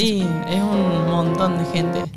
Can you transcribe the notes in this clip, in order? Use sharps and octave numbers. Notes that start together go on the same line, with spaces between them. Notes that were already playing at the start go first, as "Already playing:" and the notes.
A#3 D#4 A#4
C3 F#3 A3 C#4
C#3 F3 A3 C4
F3 C4 F#4 A#4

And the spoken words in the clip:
Sí, es un montón de gente.